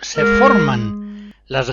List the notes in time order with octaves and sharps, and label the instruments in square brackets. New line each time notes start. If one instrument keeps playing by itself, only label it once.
[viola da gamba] G#3 [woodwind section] A#4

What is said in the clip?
se forman las